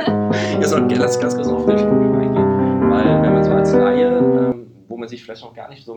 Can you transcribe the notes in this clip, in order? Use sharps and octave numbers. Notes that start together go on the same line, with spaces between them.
G#2
G#2
G3
B2
B3
B3
D#2
G#3
C3
C3
G2
C4
D#2
D#3
G3
G3
B3
B3
C3